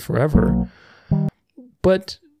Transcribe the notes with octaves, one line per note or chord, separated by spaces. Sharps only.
B1 B2 F#3 A#3
D#3 G3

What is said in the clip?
forever. But